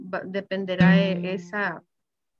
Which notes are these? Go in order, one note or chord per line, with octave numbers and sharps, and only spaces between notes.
F3